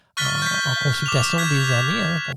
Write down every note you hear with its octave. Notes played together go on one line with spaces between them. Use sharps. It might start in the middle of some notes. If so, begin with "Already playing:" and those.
C#6 F6 F#6 A6 B6 G7
G6 B6
D6 F7
F#6 G#6 B6